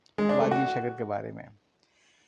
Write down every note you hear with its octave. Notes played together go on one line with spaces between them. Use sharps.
G#3
D4
A3
F#4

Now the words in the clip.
وادی شگر کے بارے میں۔